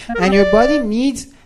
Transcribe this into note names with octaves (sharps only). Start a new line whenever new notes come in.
A#3
A#4
G#4
C4
D5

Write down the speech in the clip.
And your body needs